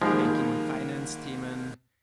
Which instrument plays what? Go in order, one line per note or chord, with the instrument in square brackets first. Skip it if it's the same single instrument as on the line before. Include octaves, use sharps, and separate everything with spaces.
[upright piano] G#2 D#3 G3 A#3 [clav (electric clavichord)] F3 G#3